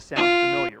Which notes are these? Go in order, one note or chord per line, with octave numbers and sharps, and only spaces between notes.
F4